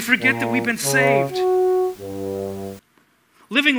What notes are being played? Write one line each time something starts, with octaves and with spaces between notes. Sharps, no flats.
A#2
C#3
F#4
G2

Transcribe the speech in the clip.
forget that we've been saved. Living